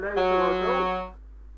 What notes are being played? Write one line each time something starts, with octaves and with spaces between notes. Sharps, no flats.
F#3